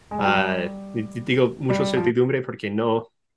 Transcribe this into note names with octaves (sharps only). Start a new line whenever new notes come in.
G#3
G3
F#3
G3
G3
F3